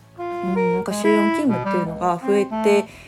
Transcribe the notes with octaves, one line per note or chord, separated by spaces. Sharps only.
F4
A#4
G#3
E4
B2
G3
C#2
C4
A3